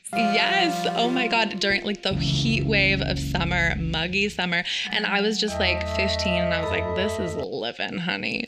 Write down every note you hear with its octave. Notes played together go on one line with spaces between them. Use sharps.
F3 G3 F5
F4
F#1 C#2 C#3 E3
F#3 G#3
E2 A3 D#5 E5
F#2 A4 B5